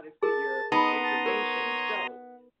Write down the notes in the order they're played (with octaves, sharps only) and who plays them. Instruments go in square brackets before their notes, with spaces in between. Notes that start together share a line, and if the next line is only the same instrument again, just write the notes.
[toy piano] G#4 A#4 [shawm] A5
[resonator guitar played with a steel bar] B3 [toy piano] D#4 [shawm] D#5 [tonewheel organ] A#5 C6 D#6
[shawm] A5
[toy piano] A#4 [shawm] C#5